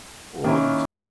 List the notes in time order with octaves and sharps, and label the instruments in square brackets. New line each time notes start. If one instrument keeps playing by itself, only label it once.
[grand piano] D#3 A#3 C#4 E4